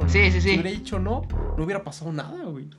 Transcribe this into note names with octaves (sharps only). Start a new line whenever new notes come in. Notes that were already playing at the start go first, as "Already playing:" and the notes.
E2
F#3
C4
F1
D1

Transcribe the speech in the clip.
no? Sí, sí, sí. Si hubiera dicho no, no hubiera pasado nada, güey.